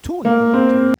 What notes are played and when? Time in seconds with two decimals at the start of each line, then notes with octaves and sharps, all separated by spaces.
0.25 A#3
0.53 C4